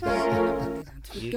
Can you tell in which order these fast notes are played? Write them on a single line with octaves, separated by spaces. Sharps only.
F4 C#4 A#4 A3